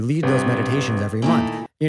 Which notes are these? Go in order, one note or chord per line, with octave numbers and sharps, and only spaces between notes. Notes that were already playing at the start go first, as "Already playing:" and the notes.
G1 C3 B4
A#2 D#3 A3 E4